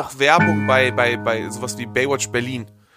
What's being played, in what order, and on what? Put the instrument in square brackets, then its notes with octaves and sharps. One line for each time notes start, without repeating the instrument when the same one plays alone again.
[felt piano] G#2 A5 F#6 A6 C#7 D7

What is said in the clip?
auch Werbung bei, bei, bei sowas wie Baywatch Berlin.